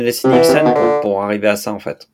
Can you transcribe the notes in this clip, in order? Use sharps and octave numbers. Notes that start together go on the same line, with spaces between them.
C3
B2 E3
C3
D#3
B2
D3
A#2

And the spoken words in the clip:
Leslie Nielsen pour pour arriver à ça en fait.